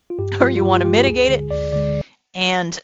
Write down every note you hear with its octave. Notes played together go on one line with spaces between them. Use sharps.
F4
G2 G4
F3 G#3 F4
F4
G2 G4
F4
F3 G#3 G4
G4
D2 G#4
D3 G#3
D2 D5
D3 G#3 D5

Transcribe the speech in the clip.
or you want to mitigate it. And